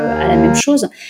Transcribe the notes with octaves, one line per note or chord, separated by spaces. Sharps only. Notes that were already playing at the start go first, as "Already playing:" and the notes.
Already playing: A#3
D#2
A#3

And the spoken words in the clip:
à la même chose.